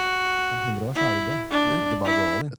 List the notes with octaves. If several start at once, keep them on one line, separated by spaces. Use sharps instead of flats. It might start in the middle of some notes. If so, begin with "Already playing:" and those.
Already playing: F#4
E4
D4
E4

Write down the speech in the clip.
Om 100 år så er du død. Så du Ja. ikke bare gå all in?